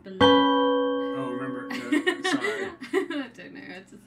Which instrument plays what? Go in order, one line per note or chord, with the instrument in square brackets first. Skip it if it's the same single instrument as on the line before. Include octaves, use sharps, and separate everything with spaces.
[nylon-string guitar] C#4 [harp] B4 B5 [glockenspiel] C#6 G6 G7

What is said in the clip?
below. Oh, remember? No, sorry. I don't know